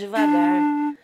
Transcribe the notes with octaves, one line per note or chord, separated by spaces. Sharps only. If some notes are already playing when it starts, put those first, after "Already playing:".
D4